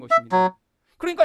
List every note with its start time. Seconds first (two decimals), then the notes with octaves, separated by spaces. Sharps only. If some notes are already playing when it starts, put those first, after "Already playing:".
0.11 E5
0.32 F#3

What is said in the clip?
것입니다. 그러니까